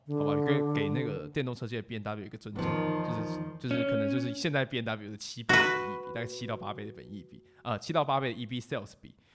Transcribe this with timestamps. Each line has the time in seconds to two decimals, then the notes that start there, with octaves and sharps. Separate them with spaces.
0.07 D3
2.56 E2 D#3 F3
3.71 C#4
5.49 F#4 B4